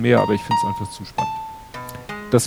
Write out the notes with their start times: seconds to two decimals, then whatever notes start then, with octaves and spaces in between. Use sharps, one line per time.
0.17 A#5
0.51 A#5
1.18 A5
1.74 B2
2.09 G#3